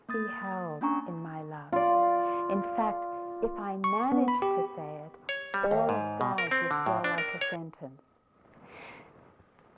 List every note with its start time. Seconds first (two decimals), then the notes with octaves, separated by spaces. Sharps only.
0.09 A#3 D#6 A6
0.81 A#3 C#4 D4 G#5 A#5 C#6
1.72 F4 D5
3.84 C#6
4.12 B3
4.28 B5
4.42 G4
5.29 C#5
5.54 G3
5.71 D#2
5.89 G#2
6.21 B2
6.38 A#4
6.51 C4
6.71 D3
6.86 A2
7.04 D4
7.18 A#4
7.41 C#5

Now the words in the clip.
be held in my love. In fact, if I manage to say it, all it does is feel like a sentence.